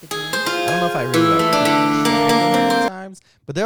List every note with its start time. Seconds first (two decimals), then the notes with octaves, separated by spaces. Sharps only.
0.11 G#4
0.33 C5
0.46 F4
0.68 G#5
1.14 E3
1.39 A3
1.53 D4
1.65 D3
2.05 A#3
2.29 A#3
2.54 C4
2.70 C5